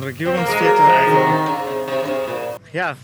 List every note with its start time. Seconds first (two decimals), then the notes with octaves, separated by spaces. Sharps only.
0.25 C4
0.37 A#3
0.49 G#3
0.60 F#3 A#3
0.86 F3 G#3
1.06 D#3 F#3
1.26 C3 D#3
1.47 C#3
1.67 C3
1.88 C3
2.03 C#3
2.08 C3
2.27 A#2